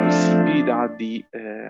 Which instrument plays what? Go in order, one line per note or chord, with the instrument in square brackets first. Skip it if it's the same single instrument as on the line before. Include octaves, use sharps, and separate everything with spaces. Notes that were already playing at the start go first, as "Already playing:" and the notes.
Already playing: [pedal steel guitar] F3 A3 C4 D4